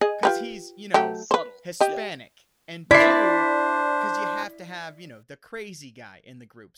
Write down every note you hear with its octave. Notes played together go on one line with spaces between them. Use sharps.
G#4 D#5
F4 G4 B4
F#3 A3 G4
B4 C5
G4 D#5
D4 E4 C5 D5 E5 B6 C7